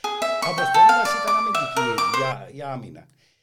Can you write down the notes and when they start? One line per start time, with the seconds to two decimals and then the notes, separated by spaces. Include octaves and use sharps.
0.04 G#4
0.22 E5
0.42 C#6
0.58 G5
0.74 A4
0.89 F5
1.05 D5
1.28 D6
1.55 E5
1.76 A#4
1.98 D6
2.14 C5